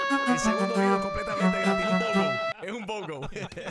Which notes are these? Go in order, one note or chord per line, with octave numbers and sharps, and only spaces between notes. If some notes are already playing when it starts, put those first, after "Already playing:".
Already playing: C#5
C#4
B3
A3 D5
G3
G3
D5
F#3 E5
G3
F#3
G3